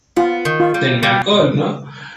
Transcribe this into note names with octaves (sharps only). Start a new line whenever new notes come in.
B3 F4
D#3
F4
G3
G3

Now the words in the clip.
denme alcohol, ¿no?